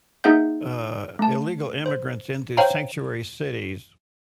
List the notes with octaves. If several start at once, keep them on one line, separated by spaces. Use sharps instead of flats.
A#3 D#4 G#4 E5 F#5 G6
A3 A5
C5
C5 C#5 F5 G5 A#5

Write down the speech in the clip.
uh, illegal immigrants into sanctuary cities